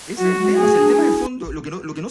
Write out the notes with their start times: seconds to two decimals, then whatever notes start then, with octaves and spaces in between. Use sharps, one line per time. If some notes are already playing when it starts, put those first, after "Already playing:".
0.18 F#3 F#4
0.39 G#3
0.58 A3 G#4
0.77 D4
0.98 E4